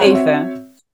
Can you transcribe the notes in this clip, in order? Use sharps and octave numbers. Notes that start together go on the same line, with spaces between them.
C4 F#4 C#5 E5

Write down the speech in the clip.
leven.